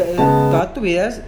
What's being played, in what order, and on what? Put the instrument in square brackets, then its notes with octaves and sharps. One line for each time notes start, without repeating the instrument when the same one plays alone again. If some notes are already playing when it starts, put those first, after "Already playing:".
[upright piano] C#3 G#3 B3 A5